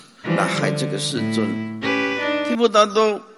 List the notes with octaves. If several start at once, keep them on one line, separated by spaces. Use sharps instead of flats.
E3 F3 G3
D3
A2 E4
C#4 G4 B4
D4 D#4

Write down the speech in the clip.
来害这个世尊？提婆达多